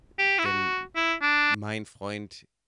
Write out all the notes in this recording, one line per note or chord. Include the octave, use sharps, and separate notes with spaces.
G4
E4
F#4
E4
D4